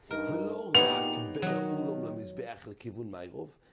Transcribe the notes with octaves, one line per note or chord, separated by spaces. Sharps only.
G2 D#4 A#4
D2 A#2 B3 D#4 G4 C#5 F7
D#3 F#3 D#5